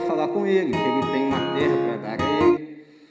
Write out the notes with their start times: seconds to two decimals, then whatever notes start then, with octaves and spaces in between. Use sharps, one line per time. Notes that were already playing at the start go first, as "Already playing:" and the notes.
Already playing: F4 A#4
0.73 D#4 G#4
1.02 D#4 G#4
1.31 C#3 F3 G#3 D#4 G#4
1.60 C#4 F4
2.19 D#4 G#4
2.41 F4